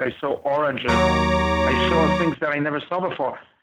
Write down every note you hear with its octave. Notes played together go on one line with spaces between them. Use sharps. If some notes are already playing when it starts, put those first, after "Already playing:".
D#2 F#3 C#5 A#5 D6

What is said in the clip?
I saw oranges. I saw things that I never saw before.